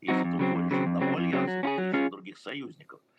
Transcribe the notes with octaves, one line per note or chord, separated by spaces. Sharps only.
F#3 C4 D#4 F#4
F2
C#3 F#3 C4
F2
C#3 F#3 C4
F2
C#3 F#3 C4
F2
C#3 F#3 C4
F#3
C#4 F4 G#4
F#3
C#4 F4 G#4